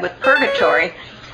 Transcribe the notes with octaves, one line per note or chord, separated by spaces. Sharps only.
C5
A5
C#5
B4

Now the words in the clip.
with Purgatory.